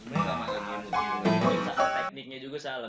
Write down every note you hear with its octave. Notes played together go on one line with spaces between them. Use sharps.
E2 D6
C5
F#5 G#5 C6 D6
A2 F3 A3
B1 B3 C5 C#6
C#5 D#5 G5 E6 F#6